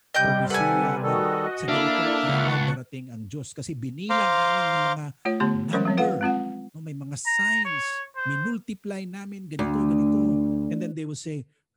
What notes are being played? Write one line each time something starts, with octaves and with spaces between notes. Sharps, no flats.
C3 G3 D#5 G5 G6
A4 B4 F#5 G#5
D#3 G3 F#4 A4 D#5
A#3 D4 E4 A4 E5 F6
C#2 F#5 A5 C#6
C5 F5 A#5 C6 D6
A3 F4 C#5
D3 A3 B3 G4 C6
D#3 F3 G#3 C#4 A#4 C5
F#3 C4 C#5
F4 B4 F5 F#5
G#3 C4 F4 F#5
A#5
C#5
C5
D2